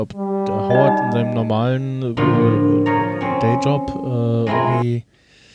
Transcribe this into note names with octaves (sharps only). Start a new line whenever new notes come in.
G3
D#4 D#5
A2 D3 F3 A#3 D4 F4
F3 C#5 A#5
C4 C#4
G#3 C4 E4 F4 A#4